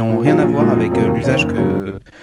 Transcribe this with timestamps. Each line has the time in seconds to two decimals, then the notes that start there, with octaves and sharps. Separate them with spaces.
0.10 A#2
0.25 F#3 C#4 F4 G#4
0.42 A#1
0.58 A#2 G#3 D#4 F#4
0.75 F2
0.91 C3 F#3 A#3
1.07 D#2
1.23 D#3 A#3 C#4
1.40 F#1
1.57 C#3 F#3 C#4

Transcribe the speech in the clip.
ont rien à voir avec euh, l'usage que,